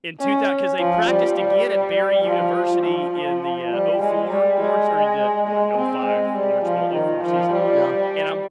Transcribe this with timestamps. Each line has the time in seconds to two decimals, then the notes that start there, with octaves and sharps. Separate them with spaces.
0.20 C#4
0.79 F3
1.08 G3
1.37 G3
2.24 F3
2.84 F3
3.71 G3
4.01 G#3
4.30 G3
4.60 G#3
5.47 G#3
5.77 C4
6.05 G#3
6.35 G3
6.64 F3
6.93 D#3
7.23 F3
7.52 G3